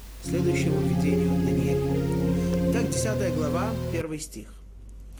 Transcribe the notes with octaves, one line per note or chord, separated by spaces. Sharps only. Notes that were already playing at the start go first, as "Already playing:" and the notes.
F2 C#3 F3 F4
G4
G#4
G#4
A#4
C5
E2 B2 C5
C5
C5